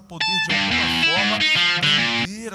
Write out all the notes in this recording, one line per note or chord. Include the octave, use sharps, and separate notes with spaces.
A5
G2
E2
E4
G#2
D#4
F3
D3
A#2